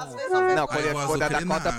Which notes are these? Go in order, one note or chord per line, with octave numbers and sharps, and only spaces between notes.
B4
C5
F#4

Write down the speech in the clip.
Às vezes só fez Não, quando, gosto quando a de Dakota treinar.